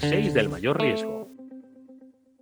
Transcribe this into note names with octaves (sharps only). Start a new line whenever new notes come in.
D3
A3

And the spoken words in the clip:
6 del mayor riesgo.